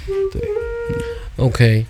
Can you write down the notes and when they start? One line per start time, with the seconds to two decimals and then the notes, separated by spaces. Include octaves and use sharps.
0.08 G4
0.40 A#4
0.47 G#4
0.56 A#4